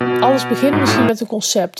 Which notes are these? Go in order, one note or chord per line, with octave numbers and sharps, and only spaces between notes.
B2
G#2
A2